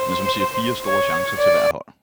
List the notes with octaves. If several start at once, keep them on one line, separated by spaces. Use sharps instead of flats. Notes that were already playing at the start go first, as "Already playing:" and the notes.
Already playing: C5
C#5
D5